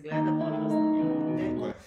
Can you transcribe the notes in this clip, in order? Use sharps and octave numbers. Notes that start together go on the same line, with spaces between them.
D#2 D#4
D#3 A3 E4
F#2 D#4
C#3 E3 B3
B2
G#3